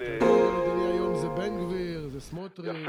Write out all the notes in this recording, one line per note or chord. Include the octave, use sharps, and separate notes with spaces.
A#3 F4 G#4 A#4 C5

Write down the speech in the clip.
אה, הדרג המדיני היום זה בן גביר, זה סמוטריץ'.